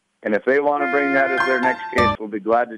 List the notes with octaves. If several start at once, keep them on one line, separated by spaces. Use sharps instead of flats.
F4
C6 G6
A5
D#1 G#2 D5